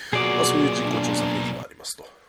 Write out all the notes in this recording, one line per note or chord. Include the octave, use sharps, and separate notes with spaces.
B1 A#2 F#4 G#4 D5 D6
D4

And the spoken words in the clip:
まあ、そういう人口調査フェーズがありますと。